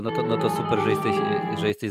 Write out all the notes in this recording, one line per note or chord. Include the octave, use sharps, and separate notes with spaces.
E3 A4
F#3 A4
G#2 G#4
G#2 A4
D#3 G#4
G4
G#2
G#2 G4
F3 G#4
F3
E3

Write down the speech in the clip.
no to, no to super, że jesteś, że jesteś